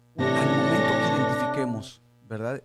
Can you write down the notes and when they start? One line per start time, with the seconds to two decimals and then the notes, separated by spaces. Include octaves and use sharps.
0.19 A2 C3 E3 D4 A4 C#5 A#6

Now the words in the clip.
al momento que identifiquemos, ¿verdad?